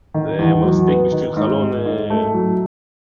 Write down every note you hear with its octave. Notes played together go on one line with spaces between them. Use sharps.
D#3
E2
F#3
B3
D#3
G#2
G#3
G#2
A3
F#3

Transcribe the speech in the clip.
זה מספיק בשביל חלון אה,